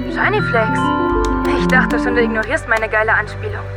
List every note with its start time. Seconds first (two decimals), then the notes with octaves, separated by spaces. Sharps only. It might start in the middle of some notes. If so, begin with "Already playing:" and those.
Already playing: B3 C4
0.09 E4
0.16 A6
0.24 B2
0.39 E3 F6
0.54 G3
0.61 A5
0.69 C4
0.78 C6
0.84 D4 B5
0.99 F4
1.15 A4
1.30 C4
1.45 F4
1.60 F3
1.75 A3 B5
1.90 D4
2.06 G4
2.21 A3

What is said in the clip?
Shiny Flakes? Ich dachte schon, du ignorierst meine geile Anspielung.